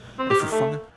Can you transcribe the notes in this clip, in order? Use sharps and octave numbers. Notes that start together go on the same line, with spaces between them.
C4
G4
D#3
A3